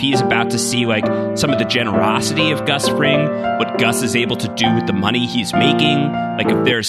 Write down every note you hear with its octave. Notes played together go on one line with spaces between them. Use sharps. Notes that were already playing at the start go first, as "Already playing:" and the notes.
Already playing: A#2
A#2 G3 G4
A2 G3 D5
E5
A2 G3 E5
C5
A#2 G3 C5
E5
D5
F5
A#2 G3
A#2 F3 G5
A#2 F3 F5
F5
F5
A2 E3 G3 A4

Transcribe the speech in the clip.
he's about to see like some of the generosity of Gus Fring, what Gus is able to do with the money he's making, like if there's